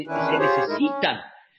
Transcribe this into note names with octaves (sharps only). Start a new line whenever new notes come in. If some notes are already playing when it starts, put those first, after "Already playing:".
E2 D#3 C#4 D4 E4 B4
F4 G4 G#4 C5 C#5
A2 G#3 D#4 E4 A#4
C#4